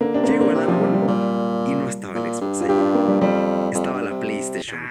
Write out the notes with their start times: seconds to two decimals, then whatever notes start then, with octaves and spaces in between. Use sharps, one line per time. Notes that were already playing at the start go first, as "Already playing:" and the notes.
0.01 D3 A#3
0.14 C3 D4
0.24 A#3
0.28 D3 C4
0.41 A#3
0.55 C3
0.68 F3
0.81 G3
0.94 G3
1.02 A#3
1.07 A#2 G3
2.15 A#2
2.41 G2
2.61 F4
2.69 G2 G4
2.77 F4
2.81 D4
2.95 A#3
3.08 G3
3.21 F2 G3
3.75 F2
3.93 G2
4.11 C3